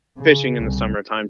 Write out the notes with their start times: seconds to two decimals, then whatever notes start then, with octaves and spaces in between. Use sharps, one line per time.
0.17 C#3
0.59 C2